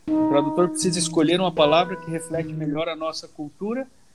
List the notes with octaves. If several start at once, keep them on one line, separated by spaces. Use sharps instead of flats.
D#4
E3
B4
D#3